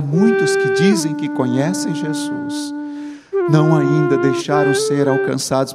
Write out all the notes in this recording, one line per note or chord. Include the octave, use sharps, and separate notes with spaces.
G4
E4
D4
G4
F4
E4
F4
G4
A4
G4